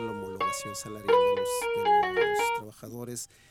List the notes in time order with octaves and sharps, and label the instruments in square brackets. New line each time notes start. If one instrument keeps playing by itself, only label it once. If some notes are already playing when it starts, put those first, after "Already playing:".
Already playing: [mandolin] A#4
C#5
A#4
B4
B4
A#4
G#4
F#4
A#4
G#4
A#4